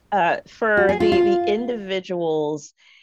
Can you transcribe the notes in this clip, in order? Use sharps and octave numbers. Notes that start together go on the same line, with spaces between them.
F#4
G#4
F4
F4